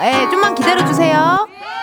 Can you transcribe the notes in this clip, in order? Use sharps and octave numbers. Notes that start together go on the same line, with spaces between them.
D4 D#4 F#4 G#4 C#5
A#3
A#3 B3 F4 G4 F5 F#5
C3 D#3 E3 F#3 C#4